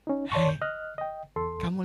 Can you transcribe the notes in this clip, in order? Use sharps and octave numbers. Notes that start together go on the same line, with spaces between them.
C#4 D#4
C#5 D5 A5 C6 C#6
G6
D#5 F6 F#6
D#5 G5
E2 A4 C6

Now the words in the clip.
Hai, kamu